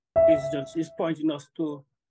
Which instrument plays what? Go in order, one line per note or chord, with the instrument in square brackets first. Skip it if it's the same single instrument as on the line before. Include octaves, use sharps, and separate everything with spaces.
[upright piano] E5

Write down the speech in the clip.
is just is pointing us to